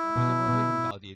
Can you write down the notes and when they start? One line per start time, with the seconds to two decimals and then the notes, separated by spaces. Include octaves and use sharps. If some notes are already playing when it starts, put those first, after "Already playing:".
Already playing: E4
0.16 B2
0.47 B2